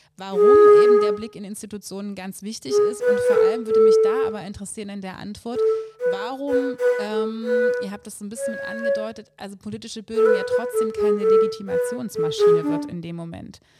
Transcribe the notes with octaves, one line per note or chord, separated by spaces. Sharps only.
G#4
G#4
B4
B4
A4
A4
A4
B4
B4
B4
A4
B4
C#5
A4
B4
B4
A4
G#4
A4
B4
A4
G#4
D4